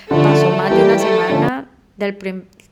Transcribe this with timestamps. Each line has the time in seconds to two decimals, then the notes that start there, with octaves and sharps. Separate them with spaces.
0.11 D3 F3 A3 C#4 A4
0.70 E3 G3 A#3 E4 G4
0.99 A3 A4
1.29 D3 F3 C#4 F4